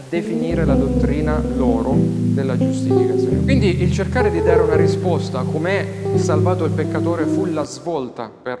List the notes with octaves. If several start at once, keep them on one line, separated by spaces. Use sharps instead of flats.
G#3
A3
A#3
B3
C2 C3 D#3 G3 C4
C4
B3
B3
A#3
A#3
A#3
B3
C4
A2 E3 G3 B3
C4
G4
F#4
E2 C3 D#3 G3
G#4
A4
A#4
A4
G#2 D#3 F#3 G4
G4
G#2 E3 G3 F#4
E4
D#4